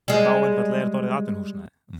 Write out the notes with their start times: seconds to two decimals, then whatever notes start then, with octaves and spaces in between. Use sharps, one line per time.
0.08 G3 G#3